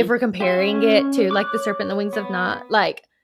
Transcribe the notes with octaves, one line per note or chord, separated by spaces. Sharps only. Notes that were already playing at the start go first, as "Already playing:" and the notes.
G4 C5 E5 F5
C#4 C#5
D6 F#6
B3